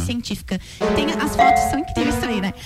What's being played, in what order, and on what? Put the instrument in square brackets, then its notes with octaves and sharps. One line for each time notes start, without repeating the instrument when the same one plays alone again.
[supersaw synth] F#3 G#3 A3
[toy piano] F5 F#5
[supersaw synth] A#3 B3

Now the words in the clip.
científica. Tem as fotos são incríveis também, né?